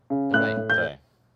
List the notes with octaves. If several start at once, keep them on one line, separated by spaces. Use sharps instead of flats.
C#3
A2 F#6
A2
G6